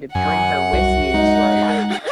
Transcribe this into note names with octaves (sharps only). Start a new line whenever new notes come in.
F#2 F#5 G#5
C2 F#4
G#3 D#4